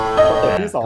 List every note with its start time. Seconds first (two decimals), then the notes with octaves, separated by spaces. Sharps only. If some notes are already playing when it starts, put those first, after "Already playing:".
Already playing: A2
0.17 D#5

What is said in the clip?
step ที่